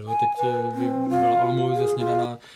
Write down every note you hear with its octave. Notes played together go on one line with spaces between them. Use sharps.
G#5
B4
C4
F4
G#4
F4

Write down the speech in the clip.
Jo? Teď by byla Olomouc jasně daná,